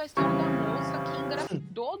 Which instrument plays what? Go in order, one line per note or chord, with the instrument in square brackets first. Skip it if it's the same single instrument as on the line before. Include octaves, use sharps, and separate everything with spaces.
[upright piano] F2 C#3 E3 G3 C#6